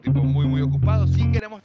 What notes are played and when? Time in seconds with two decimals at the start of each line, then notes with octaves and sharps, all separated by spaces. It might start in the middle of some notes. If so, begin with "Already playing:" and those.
0.07 E2 C#3 C4
0.15 C#4
0.23 C4
0.44 C4
0.82 F2 C3
1.20 A#3